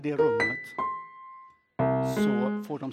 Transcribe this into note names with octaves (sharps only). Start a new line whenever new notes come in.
A#4
B6
C6
C2
G#3